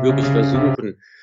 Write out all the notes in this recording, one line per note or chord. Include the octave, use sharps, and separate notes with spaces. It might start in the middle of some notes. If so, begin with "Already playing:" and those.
Already playing: C3
C#3
C#3
C3